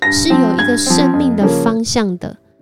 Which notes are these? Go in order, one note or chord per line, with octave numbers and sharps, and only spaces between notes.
G2 A#6
F3 C4
G2 G#6
F3 C4
F2
C#3 F3 A#3 C#4